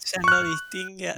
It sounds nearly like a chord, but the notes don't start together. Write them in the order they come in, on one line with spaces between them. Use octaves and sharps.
C#6 F#6 F6